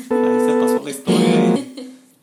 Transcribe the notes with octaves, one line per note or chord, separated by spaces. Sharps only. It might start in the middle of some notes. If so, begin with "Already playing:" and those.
B3 A4
F3 F#3 G#3 A#3